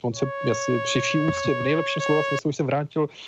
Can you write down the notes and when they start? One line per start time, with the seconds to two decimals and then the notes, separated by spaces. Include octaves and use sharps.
0.14 C#5
2.00 C#5